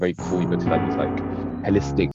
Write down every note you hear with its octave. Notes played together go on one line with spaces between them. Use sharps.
F1 A#1
A1 F#2 B3
C#2